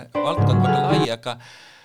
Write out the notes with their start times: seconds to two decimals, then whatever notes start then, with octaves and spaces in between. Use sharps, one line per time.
0.14 C4 D4 B4 C5 D5
0.37 G#2 C#3 F3 A#3
0.52 F#3
0.65 G#4 A4 B4 A#5 F6
0.89 D#3 C4 D#4 E4 F#4 G#4